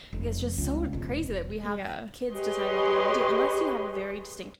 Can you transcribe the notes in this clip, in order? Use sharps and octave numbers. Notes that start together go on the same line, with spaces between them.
F1
C#2
E1
G4 G#4 B4 C#5 D#5 C6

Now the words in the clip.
it's just so crazy that we have Yeah. kids deciding what they want to do, unless you have a very distinct